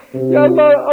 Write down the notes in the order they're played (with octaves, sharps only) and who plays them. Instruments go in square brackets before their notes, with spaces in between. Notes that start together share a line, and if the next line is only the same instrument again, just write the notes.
[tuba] C3